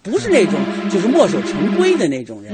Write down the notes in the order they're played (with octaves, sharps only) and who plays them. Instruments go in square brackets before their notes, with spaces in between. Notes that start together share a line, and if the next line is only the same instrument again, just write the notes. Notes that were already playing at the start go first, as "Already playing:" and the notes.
[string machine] G3 G#3 E4 F4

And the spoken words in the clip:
不是那种就是墨守成规的那种人。